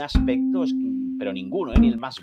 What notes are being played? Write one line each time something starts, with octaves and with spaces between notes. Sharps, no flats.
C4
A#3